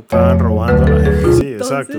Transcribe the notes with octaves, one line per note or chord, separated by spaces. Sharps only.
F2 F3 A3 C#5
D2 D3 F#3 A3 B4
A4
G#4
B2 F4